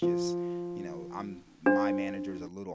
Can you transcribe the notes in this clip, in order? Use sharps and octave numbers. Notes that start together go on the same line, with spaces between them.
F3
D4 C5